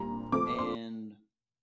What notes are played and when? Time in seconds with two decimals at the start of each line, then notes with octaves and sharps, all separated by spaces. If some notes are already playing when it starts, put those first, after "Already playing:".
Already playing: A#2 G3 D4 A#5
0.32 F3 A3 C4 D6
0.59 C6